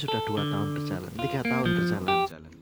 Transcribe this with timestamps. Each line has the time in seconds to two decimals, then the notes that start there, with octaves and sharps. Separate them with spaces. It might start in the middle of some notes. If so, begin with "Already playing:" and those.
0.08 A4
0.37 D3
1.19 F4
1.45 A#3
1.66 F3
2.08 G4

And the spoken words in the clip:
sudah dua tahun berjalan. Tiga tahun Tiga berjalan. berjalan.